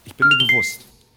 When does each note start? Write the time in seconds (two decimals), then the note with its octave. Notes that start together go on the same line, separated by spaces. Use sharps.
0.22 F6
0.31 F7
0.40 G7
0.49 C7